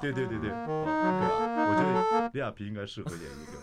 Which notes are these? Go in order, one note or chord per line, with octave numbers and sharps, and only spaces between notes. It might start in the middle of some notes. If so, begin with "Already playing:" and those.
F#3
D#2
A#3
D#3
D#4
F#3
A4
A#3
D#4
F#3
A4
A#3